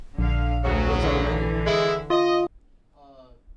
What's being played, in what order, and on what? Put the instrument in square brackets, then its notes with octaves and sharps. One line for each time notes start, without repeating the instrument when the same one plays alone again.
[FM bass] A#1 [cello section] D3 F5
[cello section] D2 F#4 [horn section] C#3 F#3
[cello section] D3 E3
[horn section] G#3 E4
[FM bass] F4 [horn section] D#5